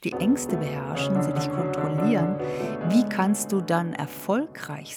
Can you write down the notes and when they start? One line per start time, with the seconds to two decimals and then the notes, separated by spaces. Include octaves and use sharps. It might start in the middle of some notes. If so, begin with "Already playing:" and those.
0.12 E1 D2 B2 D3 B3
0.49 A3
0.54 B2 B3
0.95 C#3 C#4
1.15 D3 D4
1.36 D3 D4
1.57 F#3 F#4
1.77 D3 D4
1.98 D3 D4
2.18 D3 D4
2.39 B2 B3
2.60 A3
2.81 G#3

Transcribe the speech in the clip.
die Ängste beherrschen, sie dich kontrollieren, wie kannst du dann erfolgreich